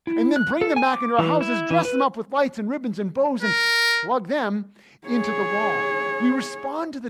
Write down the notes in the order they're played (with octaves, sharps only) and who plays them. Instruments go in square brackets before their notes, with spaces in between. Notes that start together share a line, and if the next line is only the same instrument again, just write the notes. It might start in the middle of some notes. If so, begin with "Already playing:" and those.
[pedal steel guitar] E4
F#6
A4
G#5
D6
E3
E4
E3
B4
[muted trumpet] A#4
[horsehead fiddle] G#4 C#5